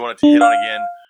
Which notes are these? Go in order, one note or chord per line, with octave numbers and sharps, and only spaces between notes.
D4
F5